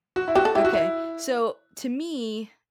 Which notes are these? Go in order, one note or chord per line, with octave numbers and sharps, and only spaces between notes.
F#4
E4
F#4 G4
A4
E4 G4
F#4
E4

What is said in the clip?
Okay so to me